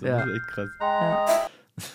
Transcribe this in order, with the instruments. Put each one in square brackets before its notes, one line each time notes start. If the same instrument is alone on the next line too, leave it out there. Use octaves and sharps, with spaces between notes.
[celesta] F6 G6 C7
[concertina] G#3 A#5 [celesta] G5 C6 F#6
[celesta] G5 D#6
[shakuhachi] E5